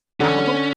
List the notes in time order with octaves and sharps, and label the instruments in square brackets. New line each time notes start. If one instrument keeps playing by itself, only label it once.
[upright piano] D3 [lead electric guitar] C#4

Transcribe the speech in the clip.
aku tuh